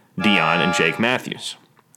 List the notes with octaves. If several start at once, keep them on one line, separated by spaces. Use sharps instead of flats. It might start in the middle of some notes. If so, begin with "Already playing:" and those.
D5 F5 G#5 D6 E6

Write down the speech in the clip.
Deion, and Jake Matthews